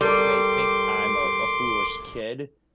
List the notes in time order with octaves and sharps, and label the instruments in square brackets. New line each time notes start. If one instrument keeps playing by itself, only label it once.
[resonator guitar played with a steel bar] G3 [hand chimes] A4 A#4 [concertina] C6 D6